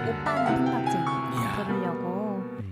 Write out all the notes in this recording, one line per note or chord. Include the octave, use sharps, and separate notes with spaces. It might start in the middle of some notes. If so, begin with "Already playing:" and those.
Already playing: F#2 D3 G3 A#3 F#5
E5
F5
D2 C3 E3 F#5
G5
G#5
C#6
C#6
B2 G3 A#3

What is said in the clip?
오빠는 풍각쟁이 음. 이야. 음. 부르려고